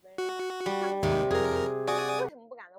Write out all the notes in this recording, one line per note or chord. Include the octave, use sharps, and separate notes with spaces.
F#4
G3
D#2 G#2 C3 D#3
F2 G#4 A#4
F#4 D5 G#5 D#6